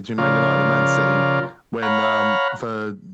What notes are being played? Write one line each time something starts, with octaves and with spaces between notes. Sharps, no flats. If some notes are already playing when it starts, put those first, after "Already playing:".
C#3 F3 F4 A#4 D5
C#5 F5 F#5 A#5 B5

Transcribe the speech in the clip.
between Man United and Man City, when um, for